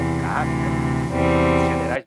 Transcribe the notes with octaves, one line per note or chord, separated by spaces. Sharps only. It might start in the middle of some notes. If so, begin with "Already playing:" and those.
Already playing: E2 C3 E3
D2 C3 E3
E2 C3 E3 G3 C4